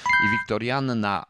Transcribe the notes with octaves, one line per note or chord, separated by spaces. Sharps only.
B5 G6 C7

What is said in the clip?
i Wiktorianna.